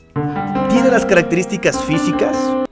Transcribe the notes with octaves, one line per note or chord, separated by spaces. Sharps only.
D3
G3
C4
A#3
C4
D4
C4
C4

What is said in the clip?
tiene las características físicas.